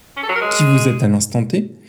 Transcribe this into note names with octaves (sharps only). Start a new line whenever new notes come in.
C#4
A4
F#3
A#4
G#3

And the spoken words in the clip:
qui vous êtes à l'instant T.